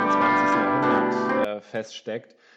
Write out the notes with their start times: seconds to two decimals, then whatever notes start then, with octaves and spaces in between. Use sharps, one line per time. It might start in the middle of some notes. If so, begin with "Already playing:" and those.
Already playing: B2 D3 G3 A3 G4 A4
0.21 F4
0.52 E4
0.82 B2 A3 D4
1.29 C4